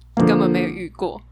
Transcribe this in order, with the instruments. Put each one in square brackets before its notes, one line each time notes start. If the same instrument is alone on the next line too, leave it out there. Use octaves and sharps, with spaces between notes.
[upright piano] D3 F3 A#3